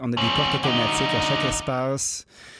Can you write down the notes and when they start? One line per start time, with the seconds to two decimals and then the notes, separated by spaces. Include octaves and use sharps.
0.17 C4 C#4
0.64 D3 D#4